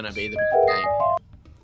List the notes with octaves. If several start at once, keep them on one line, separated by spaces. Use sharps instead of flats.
D7
D#5 G#6
G#4 A#4 B4 E5 F#5 G5
D#6 A#6 C7
D5 G#5
E5 F5 C6